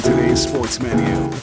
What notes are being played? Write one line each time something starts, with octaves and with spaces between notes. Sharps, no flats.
D#2 C#3 E3 E4 F#4
D#2 C#3 E3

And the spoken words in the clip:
today's sports menu. The